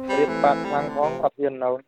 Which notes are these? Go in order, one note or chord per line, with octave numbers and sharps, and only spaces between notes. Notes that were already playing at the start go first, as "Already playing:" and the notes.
Already playing: C4
G3
E3 A3
G3
E3
D3
C3